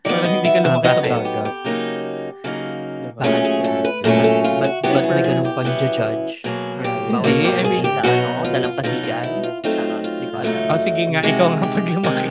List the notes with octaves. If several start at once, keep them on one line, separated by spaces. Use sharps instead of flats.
D#3 F#3 B3 D5
D#5
E5
E5
D#3 F#3 B3 D#5
A4
G4
G4
C#3 F#3 A#3 D#4
C#3 F#3 A#3 D#4
A#2 F#3 A3 C#4 G#4
G#4
A4
B4
A#2 F#3 A3 C#4 A4
A4
F4
F#4
C#3 F#3 B3 E4 G4
G#4
G#4
G4
C#3 F#3 B3 E4
B2 F#3 A#3 G#4
G4
B2 F#3 A#3 F#4
G4
G#4
G4
B2 F#3 B3 D#4 F#4
F4
F4
B2 F#3 B3 D#4 F4
F4
E4
F4
F#3 A3 C4 D#4 F4
F4
F#3 A3 C4 D#4
C3 D#3 G#3 F#4
G4
C3 D#3 G#3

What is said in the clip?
parang hindi ka Ah, lumaki sa bakit? dagat. Diba? Bakit? Grabe. Ba't, Kay ba't may ganung panja-judge? Grabe Hindi, I mean- sa ano, dalampasigan? Charot, di ko alam. Oh, sige nga, ikaw nga pag lumaki